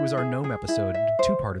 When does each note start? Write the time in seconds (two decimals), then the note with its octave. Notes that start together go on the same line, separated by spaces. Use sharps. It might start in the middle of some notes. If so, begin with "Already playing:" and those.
Already playing: E4
0.17 G#4
0.44 G#4
0.68 E4
0.94 E5
1.19 C5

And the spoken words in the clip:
was our gnome episode, two parter